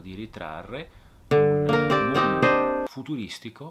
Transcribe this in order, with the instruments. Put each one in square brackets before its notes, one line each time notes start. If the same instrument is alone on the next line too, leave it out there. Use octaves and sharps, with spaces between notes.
[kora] D3
A#3 A#4
C4 G4 D5
D#3 C4 D#4 G4
D4 C5 D#5 G5